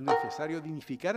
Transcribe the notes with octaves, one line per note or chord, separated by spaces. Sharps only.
A#4 F#5 G5